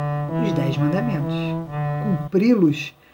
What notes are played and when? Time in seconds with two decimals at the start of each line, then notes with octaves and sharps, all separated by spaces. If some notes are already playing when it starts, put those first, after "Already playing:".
Already playing: D3
0.32 E3
0.78 D3
1.24 E3
1.70 D3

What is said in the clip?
os Dez Mandamentos. Cumpri-los